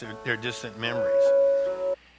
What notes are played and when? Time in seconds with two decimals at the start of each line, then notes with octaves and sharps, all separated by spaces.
0.04 A3 F#5
0.45 A3 E5
0.85 E4 C#5
0.95 B4
1.06 C#5
1.25 C#4 B4
1.66 F#3